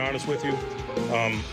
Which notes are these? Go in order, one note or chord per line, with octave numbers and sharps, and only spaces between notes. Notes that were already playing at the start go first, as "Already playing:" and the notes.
Already playing: C3 D#3 G#4
A#4
G#4
G4
G#4
C5
A#2 F3 A#4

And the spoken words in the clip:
honest with you. Um,